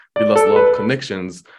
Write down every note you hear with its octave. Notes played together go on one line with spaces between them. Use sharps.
D5
A4
B4